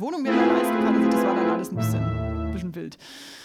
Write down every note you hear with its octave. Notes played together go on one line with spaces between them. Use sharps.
A3 C4 E4 F4 G#4 B4
D#2 A2 E5